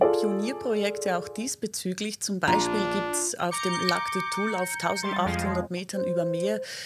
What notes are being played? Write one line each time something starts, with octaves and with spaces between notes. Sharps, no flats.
F4 G#4 A4 D5
A#1 D4 F4 A#5
A#5 D6 G6 C#7
G3 C6 A6
F2 F3 G#3 F5
C5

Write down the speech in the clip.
Pionierprojekte auch diesbezüglich. Zum Beispiel gibt es auf dem Lac de Toul auf 1800 Metern über Meer